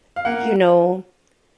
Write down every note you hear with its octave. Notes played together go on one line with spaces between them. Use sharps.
F5
A#3 F#5